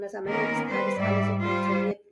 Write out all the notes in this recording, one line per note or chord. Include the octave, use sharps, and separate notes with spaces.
D#3 A#3 B3 C#4 A#4
G3 B4 C5
G#2 G3 D5 E5
G3 F4 C5